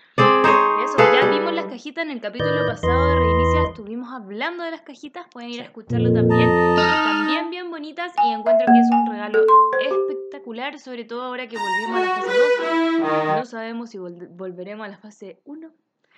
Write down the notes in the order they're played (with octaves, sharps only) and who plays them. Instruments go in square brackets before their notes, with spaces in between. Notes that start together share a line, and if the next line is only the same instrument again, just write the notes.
[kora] C4 G#4 D5
D#4 C5 C#5 D#5
G#4 A4 B4 F5
G3
[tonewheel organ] A2 D#3 B4 D5 D#5 G6
E2 E3 B4 D#5 C6
[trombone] F2 [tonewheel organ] A#2
[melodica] D#5 A5 A#5
[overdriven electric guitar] D#4 [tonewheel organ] F6
[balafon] G#5
E5
A#3
G#5
A4
C6
C5
G4
[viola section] A#5
F#4
B4
E4
D#3